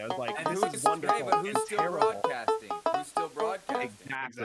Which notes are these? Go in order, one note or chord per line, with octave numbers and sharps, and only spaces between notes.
F#3
G#3
D#4
F#4
G#4
G#4
G#4
A4
G#4
A4
B4
A4
G#4
E4
F#4
G#4
A3
C#4
B3